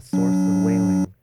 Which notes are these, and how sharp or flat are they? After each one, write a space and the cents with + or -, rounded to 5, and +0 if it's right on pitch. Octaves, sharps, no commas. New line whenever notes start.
F#3 +0 D4 -45